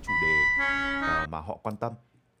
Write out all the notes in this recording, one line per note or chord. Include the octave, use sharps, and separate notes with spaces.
B5
C#4
D#4